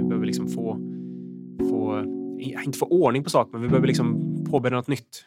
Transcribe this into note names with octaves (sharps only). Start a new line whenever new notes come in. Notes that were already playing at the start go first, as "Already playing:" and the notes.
Already playing: C#3 F#3 B3 D#4 F#4
A#3 C#4 F#4
D#3 F#3 A#3 C#4 E4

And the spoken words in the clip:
Vi behöver liksom få få inte få ordning på saker, men vi behöver liksom påbörja något nytt.